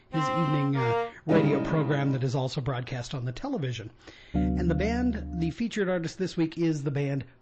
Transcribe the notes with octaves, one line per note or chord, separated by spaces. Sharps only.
C4
A#3
A2 C#3 G3 G#3 C#4 D#4
D2 C3 F#3 B3 D4 F5